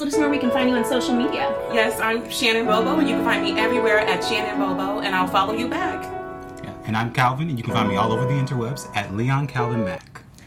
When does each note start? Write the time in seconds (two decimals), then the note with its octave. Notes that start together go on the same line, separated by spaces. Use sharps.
0.13 A2 A3 A4
0.29 B4
0.44 C#5
0.60 B4
0.76 A4
0.92 E4
1.08 F#4
1.23 A4
1.39 C#5
1.55 B4
1.70 C#5
1.86 A4
2.65 B2 F#3 A3 F#4
2.81 E4
2.97 C#4
3.12 E4
3.28 E4
3.44 E4
3.60 B4
3.75 A4
3.91 A4
4.07 A4
4.23 F#4
4.38 F#4
4.54 C#4
5.17 F#2 C#3 E3 B3 C#4
5.49 E4
5.81 F#4
6.11 F#4
7.69 C#2 B2 F#3 B3 B4
7.85 B4
8.01 B4
8.17 B4
9.59 A4
9.74 C#5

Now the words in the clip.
Let us know where we can find you on social media. Yes, I'm Shannon Bobo, and you can find me everywhere at Shannon Bobo, and I'll follow you back. Yeah. And I'm Calvin, and you can find me all over the interwebs at Leon Calvin Mack.